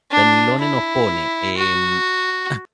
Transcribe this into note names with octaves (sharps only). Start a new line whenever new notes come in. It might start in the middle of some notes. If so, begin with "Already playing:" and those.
D4
E4
F#4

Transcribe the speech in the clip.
Danilone nos pone. em,